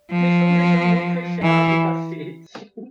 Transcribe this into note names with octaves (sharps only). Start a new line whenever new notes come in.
F3
E3